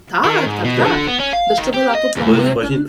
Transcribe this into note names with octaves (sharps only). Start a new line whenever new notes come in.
D#3
G#2
B2
D3
B3
C#4
F5
D#3
G4
D#5
E2
C3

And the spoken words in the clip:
Tak, tak, Okej. tak. Deszczowe lato Bo promuje jest właśnie ten...